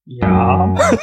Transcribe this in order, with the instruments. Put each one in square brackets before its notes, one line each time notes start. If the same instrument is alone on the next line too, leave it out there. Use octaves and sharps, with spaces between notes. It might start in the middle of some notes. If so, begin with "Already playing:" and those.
[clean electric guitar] F#2